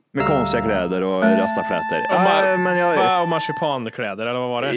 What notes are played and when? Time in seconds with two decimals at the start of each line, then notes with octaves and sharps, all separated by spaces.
0.20 D2 G3 A3 F5 A#5 E6
1.22 A3 A5